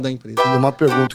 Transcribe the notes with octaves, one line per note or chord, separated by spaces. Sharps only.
G4 B4 E5 G5
D4 G4 C5 F#5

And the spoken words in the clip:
da empresa. E uma pergunta